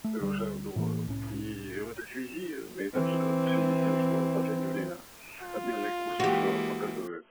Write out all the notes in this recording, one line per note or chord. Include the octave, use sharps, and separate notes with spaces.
A3
D2 G3
A2 E3 A#3
C2 A2 C#4
E3 C4
F4
E3 G#3 A#3 F#4 G4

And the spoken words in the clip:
превышают доллары. И в этой связи, да и также в связи с тем, что в последнее время обменный курс э, показывает